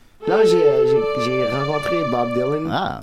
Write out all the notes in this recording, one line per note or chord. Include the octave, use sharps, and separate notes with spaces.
A4
D5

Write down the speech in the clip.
Non, j'ai, rencontré Bob Dylan Ah.